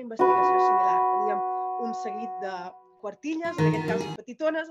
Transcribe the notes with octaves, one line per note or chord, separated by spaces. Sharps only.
F#4 B4
F4
D#3
B3
G3
G#4